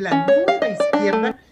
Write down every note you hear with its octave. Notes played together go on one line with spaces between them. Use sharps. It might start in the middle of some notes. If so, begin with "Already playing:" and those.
C#4
C#5
F5
D#5
D5
D4
A3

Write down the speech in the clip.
la nueva izquierda,